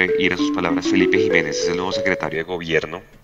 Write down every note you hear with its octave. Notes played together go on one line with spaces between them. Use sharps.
A4
D4
C#4
E4
F#4
A4
B4
A4
C#5